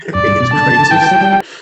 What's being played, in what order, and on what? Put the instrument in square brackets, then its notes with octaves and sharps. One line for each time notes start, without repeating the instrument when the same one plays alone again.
[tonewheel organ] F#2 [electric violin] D5
[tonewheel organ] G2
B2
[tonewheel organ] D3 [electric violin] A5
[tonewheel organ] C#3
D3
[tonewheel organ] E3 [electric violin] G5
[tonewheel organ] E3
F#3
G3